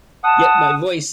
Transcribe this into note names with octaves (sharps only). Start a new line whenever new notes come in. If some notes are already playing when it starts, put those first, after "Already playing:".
F#5 A5 D#6